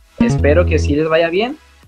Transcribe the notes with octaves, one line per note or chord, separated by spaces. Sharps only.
A#3
C#3
E2